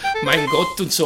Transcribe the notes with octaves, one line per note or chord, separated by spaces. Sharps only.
G5
A4
C5
A4
C6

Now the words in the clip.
mein Gott und so.